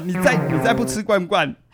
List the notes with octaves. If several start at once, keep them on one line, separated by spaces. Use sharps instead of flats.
F#3
F3
D#3
C#3
C3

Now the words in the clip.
你再你再不吃罐罐，